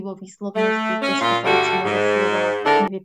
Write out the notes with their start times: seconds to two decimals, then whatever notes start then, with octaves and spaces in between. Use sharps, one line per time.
0.56 A3
1.02 C#4
1.21 A#2 F4
1.45 G2 D3 G3 A3 F#4
1.84 G#2
2.65 D3 D4 E4 A4 A#4